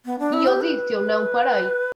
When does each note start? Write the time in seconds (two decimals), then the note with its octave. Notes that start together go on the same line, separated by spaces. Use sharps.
0.05 B3
0.19 D4
0.33 E4
0.47 G4
0.61 B4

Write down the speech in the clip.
e eu digo-te, eu não parei.